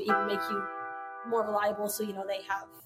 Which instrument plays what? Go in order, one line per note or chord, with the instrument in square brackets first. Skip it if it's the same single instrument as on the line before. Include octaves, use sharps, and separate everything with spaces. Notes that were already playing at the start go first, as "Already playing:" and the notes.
[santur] E4 G4 B4 E6